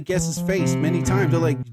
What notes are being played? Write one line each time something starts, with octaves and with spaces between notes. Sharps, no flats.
E3
F3
C3 F3
F3
B2
D3
C3
C3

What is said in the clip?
guest's face many times. They're like,